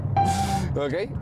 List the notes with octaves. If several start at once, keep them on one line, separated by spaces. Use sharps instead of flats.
G5